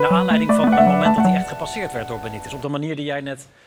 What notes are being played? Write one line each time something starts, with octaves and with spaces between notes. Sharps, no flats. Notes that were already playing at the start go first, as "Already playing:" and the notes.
Already playing: B4
F#3
A3
A3 D5
B3
A3
F#5
A3 E5
F#3
A3 A5
A3 F#5
F#3